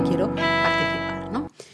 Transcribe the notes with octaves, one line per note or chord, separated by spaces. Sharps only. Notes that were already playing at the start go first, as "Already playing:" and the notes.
Already playing: F#1 F#2 E3 B3
E4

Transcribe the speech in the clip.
quiero participar, ¿no?